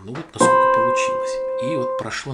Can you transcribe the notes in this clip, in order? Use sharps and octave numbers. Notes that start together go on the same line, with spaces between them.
C5 B5